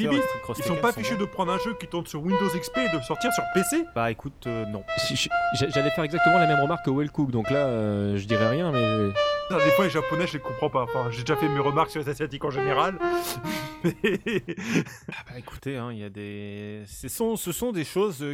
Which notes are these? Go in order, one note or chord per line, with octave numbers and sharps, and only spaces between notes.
C5
C#5
C5
B4
B4
E5
F5
E5
E5
F5
E5
F5
E5
D5
D#5
D5
C#5
C5
C5
A#4
G#4
G4
F4
D#4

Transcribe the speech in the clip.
Cross Ils sont Tekken pas fichus de prendre un jeu qui tourne sur Windows XP et de le sortir sur PC. Bah écoute, euh, non. Si- J'allais faire exactement la même remarque que Wellcook, donc là, euh, je dirais rien, mais Des fois, les Japonais, je les comprends pas. Enfin, j'ai déjà fait mes remarques sur les Asiatiques en général. Ah bah écoutez, hein, il y a des, ce sont, ce sont des choses euh,